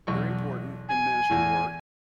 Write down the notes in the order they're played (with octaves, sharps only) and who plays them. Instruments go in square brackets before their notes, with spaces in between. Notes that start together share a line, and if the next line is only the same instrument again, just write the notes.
[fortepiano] B1 E2 C#6
[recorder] G#5
[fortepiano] E2 A2